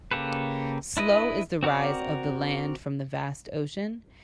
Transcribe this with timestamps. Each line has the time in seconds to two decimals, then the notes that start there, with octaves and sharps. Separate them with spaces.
0.11 C#3 A#3 G4 A4 B4
0.97 D4 E4 B4 D#5
1.63 C4 F#4 A#4 D5 D6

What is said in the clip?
Slow is the rise of the land from the vast ocean